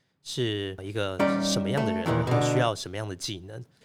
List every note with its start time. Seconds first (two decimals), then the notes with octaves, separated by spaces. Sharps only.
1.19 G3 C#4 D#4 D5
1.77 A3
2.06 D#2 A#2 D#3 E3
2.27 B2 D3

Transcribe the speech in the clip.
是一个什么样的人，然后需要什么样的技能。